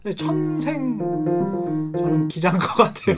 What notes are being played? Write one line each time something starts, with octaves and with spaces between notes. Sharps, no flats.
D#3
F3
D#3
F3
G3
F3
D#3
F3
D#3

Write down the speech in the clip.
천생 저는 기자인 것 같아요.